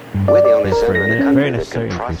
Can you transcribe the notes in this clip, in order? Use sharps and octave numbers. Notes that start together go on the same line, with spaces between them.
G2
D5
D5
A#4
A#6
C#4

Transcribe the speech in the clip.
We're the only Yes, center in the country that necessary can increase.